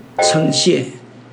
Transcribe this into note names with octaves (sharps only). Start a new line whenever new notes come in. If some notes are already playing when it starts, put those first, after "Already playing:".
F#4 A4 C5 D#5 G5